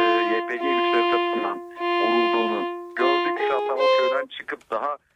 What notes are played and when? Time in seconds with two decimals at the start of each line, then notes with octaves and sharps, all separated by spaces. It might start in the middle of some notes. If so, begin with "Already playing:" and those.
Already playing: F4
0.59 F4
1.78 F4
2.98 F4
3.38 G#4
3.77 C5